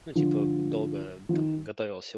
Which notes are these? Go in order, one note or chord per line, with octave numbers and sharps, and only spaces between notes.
D3 F3
F3
D#3